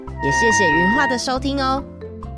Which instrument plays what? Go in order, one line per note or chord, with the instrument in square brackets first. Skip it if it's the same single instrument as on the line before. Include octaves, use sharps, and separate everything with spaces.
[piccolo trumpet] A#5